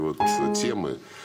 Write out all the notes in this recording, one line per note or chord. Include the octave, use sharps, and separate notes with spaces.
G#3 G#5
G#3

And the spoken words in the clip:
вот темы.